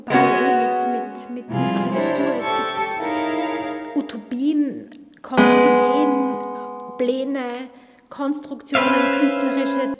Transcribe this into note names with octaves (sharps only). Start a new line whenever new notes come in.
G#3 B3 C#4 F#4
C3 F3 G3 E4 F4 G#4
D4 E4 G4 C5 C#5
G4 A4 G5 A5 C#6 E6
D#4 E4 G#4 A#4 C#5 F5
G#3 B3
C#4 B4 C5 E5 F5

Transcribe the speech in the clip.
Parallele mit, mit, mit, mit Architektur. Es gibt Utopien, Ideen, Pläne, Konstruktionen, künstlerische,